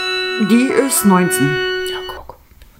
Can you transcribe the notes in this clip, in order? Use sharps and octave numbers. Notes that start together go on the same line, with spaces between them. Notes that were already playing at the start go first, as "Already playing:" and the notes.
Already playing: F#4 E6
F#4
E4
F#4 F#6